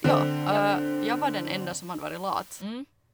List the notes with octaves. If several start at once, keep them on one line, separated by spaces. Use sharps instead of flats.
D3 C4